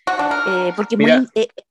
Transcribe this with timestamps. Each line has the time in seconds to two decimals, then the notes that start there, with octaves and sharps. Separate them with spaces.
0.07 F#4
0.19 D4
0.31 A#4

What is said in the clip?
Eh, porque muy, eh,